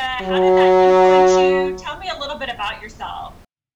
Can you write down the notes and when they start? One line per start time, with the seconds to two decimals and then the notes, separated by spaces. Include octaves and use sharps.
0.21 F#3